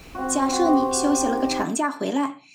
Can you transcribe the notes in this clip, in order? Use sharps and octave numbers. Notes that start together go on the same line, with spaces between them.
C4 F#4
F#4
G4 B4 C5
C4 D#4